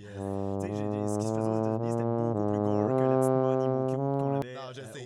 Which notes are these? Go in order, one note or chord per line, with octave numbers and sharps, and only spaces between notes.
G2
G#2
A2
A#2
G#2
C3
C#3